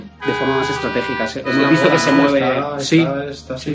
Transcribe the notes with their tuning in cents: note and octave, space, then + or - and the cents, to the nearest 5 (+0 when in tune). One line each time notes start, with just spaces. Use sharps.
G#4 -10 B4 +5 G5 -45
G4 +0 B4 -15
E4 +10 B4 +0 D#5 -20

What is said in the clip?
de forma más estratégica. Se- Hemos visto que se mueve. Está, sí, está, está sí.